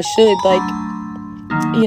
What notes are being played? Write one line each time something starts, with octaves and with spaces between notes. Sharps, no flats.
G#5
A5
A#5
B5
F#3 A3 D4 C6
D#3 F#3 A#3 D#4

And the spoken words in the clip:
should like you